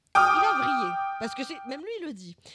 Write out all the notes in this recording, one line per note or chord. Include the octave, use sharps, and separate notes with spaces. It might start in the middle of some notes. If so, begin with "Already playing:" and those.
G5 D6 D#6 F6